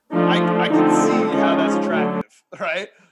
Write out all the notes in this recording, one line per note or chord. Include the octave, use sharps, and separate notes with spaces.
F3 A3 D4 D#4
D4
D3 F3 A3 C4 D#4
F3 G#3 C#4 D#4
D3 F#3 A3